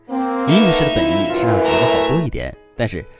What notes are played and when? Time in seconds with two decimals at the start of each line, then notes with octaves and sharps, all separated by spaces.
0.10 A#3 C4
0.47 A3 B3 D#4 E5
0.93 F2 E4
1.30 F#2 E3 F4
1.64 A3 E5 A#5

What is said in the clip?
李女士的本意是让橘子好剥一点，但是